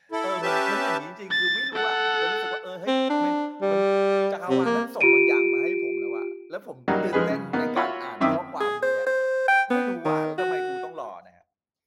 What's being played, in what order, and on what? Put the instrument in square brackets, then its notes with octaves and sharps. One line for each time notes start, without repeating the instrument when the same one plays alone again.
[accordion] E4 A4
C#4 G4 B4 E5 A5
[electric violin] A6
A4 F#5
[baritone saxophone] C4
D4
G3
C3
A#3
[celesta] F4 G4 D7 D#7
[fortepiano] F#3 G3 A#3 D#4 F#4
F3 G#3 G#4 B4
C#3
A#3 B3 D#4
F4 F#4 C#5 E5 B5
F#2 D#3 C4 E5 D6 D#6
[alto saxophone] G#4
C5
C5
G5
B3
D#3
F#4